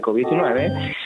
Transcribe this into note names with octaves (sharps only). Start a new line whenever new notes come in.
F#4 G4 A4 D#5
G2 D3 C4 G6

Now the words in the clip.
COVID-19,